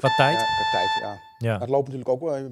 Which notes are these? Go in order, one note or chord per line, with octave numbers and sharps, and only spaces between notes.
A5